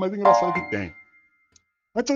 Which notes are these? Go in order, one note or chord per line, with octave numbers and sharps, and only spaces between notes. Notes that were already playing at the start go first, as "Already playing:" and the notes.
D5 F5 F#5 G#5 A#5 C6
C7